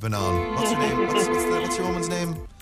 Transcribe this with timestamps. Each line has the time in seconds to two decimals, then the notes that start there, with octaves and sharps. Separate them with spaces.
0.14 A3 B3 F4 A4